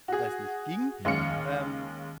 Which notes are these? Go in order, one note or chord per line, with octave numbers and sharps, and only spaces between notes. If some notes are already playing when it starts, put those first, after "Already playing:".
F#4 G#4
D#2 G#3 C#4 F5 C#7